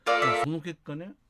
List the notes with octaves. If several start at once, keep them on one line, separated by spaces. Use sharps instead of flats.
A#3 F4 A4 D5
E5